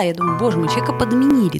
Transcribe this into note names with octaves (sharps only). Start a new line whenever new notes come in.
D6
B2 C6
A3
B2 B5